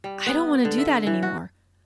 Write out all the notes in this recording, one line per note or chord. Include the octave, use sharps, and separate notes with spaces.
G3
B3
D3
E5
E3
F#4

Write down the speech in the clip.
I don't want to do that anymore.